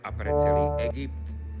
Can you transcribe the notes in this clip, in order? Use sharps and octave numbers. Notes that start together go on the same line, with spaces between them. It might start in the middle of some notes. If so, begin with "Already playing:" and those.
D3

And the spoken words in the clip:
a pre celý Egypt